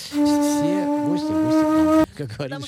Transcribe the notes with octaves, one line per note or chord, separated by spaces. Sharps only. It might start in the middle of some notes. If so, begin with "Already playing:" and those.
D4
D#4